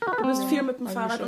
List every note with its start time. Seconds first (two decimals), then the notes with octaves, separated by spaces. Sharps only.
0.02 A#4
0.07 F#4
0.13 B4
0.18 A4
0.24 C4